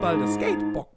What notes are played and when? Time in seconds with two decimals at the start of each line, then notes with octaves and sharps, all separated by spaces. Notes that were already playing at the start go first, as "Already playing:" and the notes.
Already playing: G#2
0.12 D#4
0.28 E4
0.46 D#4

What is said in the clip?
Ball das Skate Bock